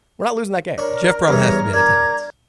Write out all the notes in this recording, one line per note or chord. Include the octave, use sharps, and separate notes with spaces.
D4 A#4 C#5
E2 G2 E3 C#5
D4 A#5 D6 G#6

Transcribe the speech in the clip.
We're not losing that game. Jeff Brohm has to be in attendance.